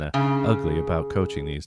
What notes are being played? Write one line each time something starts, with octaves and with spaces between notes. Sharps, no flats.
C#3